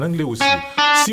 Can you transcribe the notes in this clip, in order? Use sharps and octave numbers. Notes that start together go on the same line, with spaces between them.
C#4
D4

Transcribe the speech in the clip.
anglais. aussi. Si